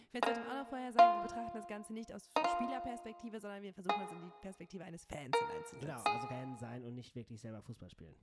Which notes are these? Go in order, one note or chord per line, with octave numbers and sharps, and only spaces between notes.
G#3
A#3
F4
D#4
F4
G#4
A#4
G#4